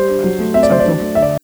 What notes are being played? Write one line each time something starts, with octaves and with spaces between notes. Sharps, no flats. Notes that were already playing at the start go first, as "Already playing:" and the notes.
Already playing: G3 C5
D4
F#3
A3
C4 E5
D5
F#3 C5
D4 D5
A3
D3 E5
D5